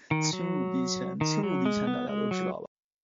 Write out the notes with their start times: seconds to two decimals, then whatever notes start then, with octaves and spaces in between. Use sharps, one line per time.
0.11 D#3
0.33 F#3
1.21 D#3
1.43 F#3
1.65 G#3
1.87 B3
2.09 G#3
2.31 F#3